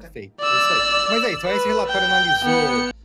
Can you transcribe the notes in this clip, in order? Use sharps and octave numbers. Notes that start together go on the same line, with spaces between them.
D5 E6
B4
G5
B3 C#7